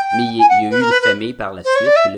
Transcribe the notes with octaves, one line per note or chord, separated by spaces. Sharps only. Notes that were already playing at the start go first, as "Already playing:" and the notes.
Already playing: G5
G#5
F#5
B4
A#4
B4
B4
C5
C#5
D5
E5